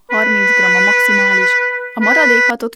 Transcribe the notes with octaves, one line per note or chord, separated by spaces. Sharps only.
B4
B4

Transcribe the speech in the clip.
30 g a maximális. A maradék hatot